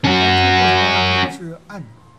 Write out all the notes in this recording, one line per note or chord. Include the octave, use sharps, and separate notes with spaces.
C#4 F#4